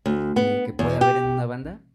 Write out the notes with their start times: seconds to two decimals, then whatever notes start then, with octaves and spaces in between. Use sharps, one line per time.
0.06 D2
0.36 B3
0.79 E2
1.01 G4